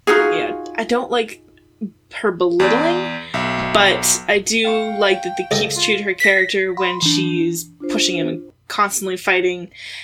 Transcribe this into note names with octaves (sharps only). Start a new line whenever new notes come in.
D#4 F4 F#4 G#4
E2 D5
B1 E5
F5 G5 C#6
C#2 A4 D#5
F4
A#6 B6
F#5 B5 C6
E3 D4
D4 F4 C5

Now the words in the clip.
yeah. I don't like her belittling, but I do like that it keeps true to her character when she's pushing him and constantly fighting